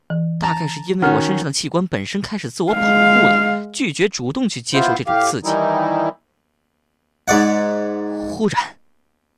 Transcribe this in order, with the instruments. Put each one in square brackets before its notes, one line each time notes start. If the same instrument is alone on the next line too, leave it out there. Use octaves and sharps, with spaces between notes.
[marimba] E3
[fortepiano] A5 A#5
[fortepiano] D#3 C#4 F#4 [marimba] F#5 F6
[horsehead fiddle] G#3 F5
[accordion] B3 E4 F4 C5
A2 G4 F5
D#3 E3 G3 D#4 E4
[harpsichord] G#2 D5 F#5